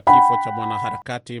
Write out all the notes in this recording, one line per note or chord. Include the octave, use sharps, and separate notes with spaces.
F#5 G5 B5